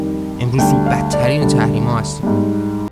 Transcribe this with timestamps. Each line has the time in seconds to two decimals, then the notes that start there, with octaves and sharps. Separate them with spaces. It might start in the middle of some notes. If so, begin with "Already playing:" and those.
Already playing: F2 D#3 G3
0.58 D2 D3 G3 G5
0.86 F5
1.13 D5
1.41 D2 D3 G3
2.23 G#2 G3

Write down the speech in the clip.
امروز تو بدترین تحریم ها هستیم.